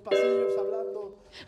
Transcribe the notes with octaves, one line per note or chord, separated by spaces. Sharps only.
G4 B4 D5 D#5